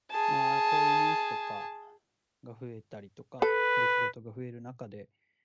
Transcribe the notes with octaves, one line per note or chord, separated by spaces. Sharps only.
G#4 A5
A4 B4